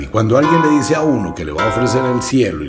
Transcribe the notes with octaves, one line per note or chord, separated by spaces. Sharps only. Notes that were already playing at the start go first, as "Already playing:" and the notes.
D4 F4 G#4 B4
C4 E4 G4 A#4